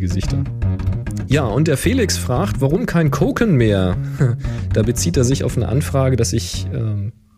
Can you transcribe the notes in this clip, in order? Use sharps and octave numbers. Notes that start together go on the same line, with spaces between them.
F3
D#3
C#3
A#2
F#2
F#2
G#2
A#2
G#2
F2
F#2
G#2
F2
G#2
B2
F3
F3
C#3
D#3
F3
F3
D#3
C#3
C#3
A#2
F#2
G#2
A#2
F#2
F2
F#2
F2
F#2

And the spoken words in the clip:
Gesichter. Ja, und der Felix fragt, warum kein Koken mehr? Da bezieht er sich auf eine Anfrage, dass ich ähm,